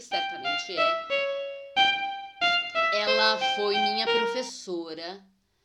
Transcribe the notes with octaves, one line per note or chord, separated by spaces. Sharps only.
G5
F5
E5
C#5
G5
F5
E5
C5
G5
G5
A#4